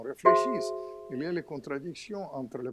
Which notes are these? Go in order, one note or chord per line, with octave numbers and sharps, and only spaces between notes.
F#4 G#4 C5 E5 C6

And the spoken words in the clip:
réfléchisse. Il y a les contradictions entre le